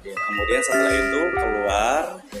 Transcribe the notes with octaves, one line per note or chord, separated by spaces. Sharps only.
D#6 B6 E7
A#6 F7
B4 B6
C#4 G4 E5 F6 A6
A#6 D7
G4 F#5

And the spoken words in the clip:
Iya. Kemudian setelah itu keluar